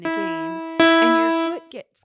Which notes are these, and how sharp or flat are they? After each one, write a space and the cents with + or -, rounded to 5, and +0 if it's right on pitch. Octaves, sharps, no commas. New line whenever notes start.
E4 -20
E4 -5